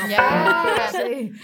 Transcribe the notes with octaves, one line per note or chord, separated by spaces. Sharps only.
C5 D5 F#5 B5 F#6
F3 F#3 A#3
A#5 F6
A#4
B4 C#5 F5